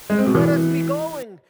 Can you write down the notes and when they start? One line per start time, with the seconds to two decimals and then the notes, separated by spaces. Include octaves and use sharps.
0.10 G#3
0.18 C4
0.26 B2
0.35 E3